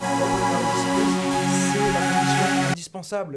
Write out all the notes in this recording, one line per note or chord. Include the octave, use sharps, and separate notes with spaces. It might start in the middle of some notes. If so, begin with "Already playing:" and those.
Already playing: A#2 F#3 A#3 C#4 G#5 B5
C#3 F#3 C#4
G#5
F#5
C#3 F#3 C#4 F#5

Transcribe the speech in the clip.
pour venir à l'OGC Nice, c'est la condition indispensable.